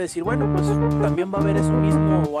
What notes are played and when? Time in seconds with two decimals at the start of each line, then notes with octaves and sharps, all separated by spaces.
0.26 D2 A#4
0.31 D3
0.41 G#4
0.54 F#4
0.68 G#4
0.81 A#4
1.00 G#4
1.18 F4
1.36 D#2 D4
1.40 D#3
1.55 B3
1.74 B3
1.92 D4
2.10 D#4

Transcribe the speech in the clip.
decir, bueno, pues también va a haber eso mismo o